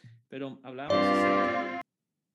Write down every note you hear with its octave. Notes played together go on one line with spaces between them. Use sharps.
G2 C4 F4 G4 D5